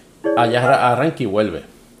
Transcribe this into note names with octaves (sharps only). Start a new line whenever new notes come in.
E4 G#4 C#5 D5
B4 E5 F#5 G#5 F6